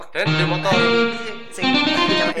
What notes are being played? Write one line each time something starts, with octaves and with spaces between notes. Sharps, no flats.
D#3
A#3
C4
D4
D#4
F4
D#4